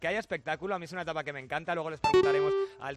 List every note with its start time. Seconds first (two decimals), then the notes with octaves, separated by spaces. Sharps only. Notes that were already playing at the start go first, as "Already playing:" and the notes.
2.04 A5
2.14 F#4
2.23 G4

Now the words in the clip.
Que haya espectáculo, a mí es una etapa que me encanta, luego les preguntaremos al